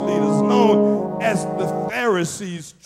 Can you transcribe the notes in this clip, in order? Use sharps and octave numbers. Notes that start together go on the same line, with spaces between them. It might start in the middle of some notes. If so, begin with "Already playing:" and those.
Already playing: F#2 C#3 G#3 D#4
G#2 D#3 F#3